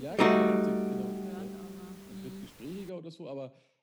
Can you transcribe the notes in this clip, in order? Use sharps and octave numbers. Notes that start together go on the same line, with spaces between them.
G3 A3 D#4 F#4